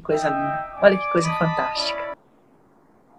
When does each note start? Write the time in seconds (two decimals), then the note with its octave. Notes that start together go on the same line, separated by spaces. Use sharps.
0.10 D#4 E5 G5
0.73 D5 G#5 D6
1.23 D#5 A5 B5 D#6
1.75 C#4 E4 D5 B5